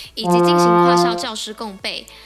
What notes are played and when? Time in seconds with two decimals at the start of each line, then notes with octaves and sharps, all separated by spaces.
0.25 F3